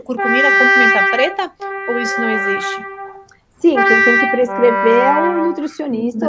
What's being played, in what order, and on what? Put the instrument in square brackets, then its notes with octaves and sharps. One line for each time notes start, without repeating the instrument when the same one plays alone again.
[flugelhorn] G4
G4
G4
G3